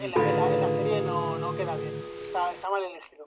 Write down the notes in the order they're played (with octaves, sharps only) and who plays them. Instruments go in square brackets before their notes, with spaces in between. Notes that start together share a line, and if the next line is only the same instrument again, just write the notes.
[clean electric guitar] A2 D3 D#3 [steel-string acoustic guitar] F4 B4 [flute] G#4 [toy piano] A4 B5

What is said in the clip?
en, la, en, la, serie no, no queda bien, está, está, mal elegido.